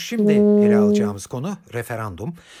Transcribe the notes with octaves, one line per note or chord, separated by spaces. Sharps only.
G#3